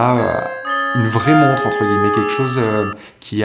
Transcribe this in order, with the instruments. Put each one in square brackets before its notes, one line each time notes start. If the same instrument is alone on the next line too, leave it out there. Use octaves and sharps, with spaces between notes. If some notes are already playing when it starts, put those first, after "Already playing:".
[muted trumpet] C5 [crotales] G#6
[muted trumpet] C#4 [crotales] D#6 A6 G7
[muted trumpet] F5
G#4
[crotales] D6 E6